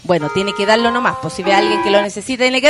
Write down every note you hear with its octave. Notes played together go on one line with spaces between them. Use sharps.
G#4 A#4
C4 C6
E4 F4 C#5 G5 G#5 B5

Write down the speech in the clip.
Bueno, tiene que darlo nomás, pues si ve a alguien que lo necesita, tiene que